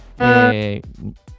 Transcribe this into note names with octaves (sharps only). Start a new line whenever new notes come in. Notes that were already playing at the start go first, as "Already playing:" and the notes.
B3